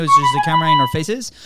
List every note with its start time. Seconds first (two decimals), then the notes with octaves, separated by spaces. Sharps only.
0.08 C#6
0.22 B5
0.36 G#5
0.51 B5
0.66 B5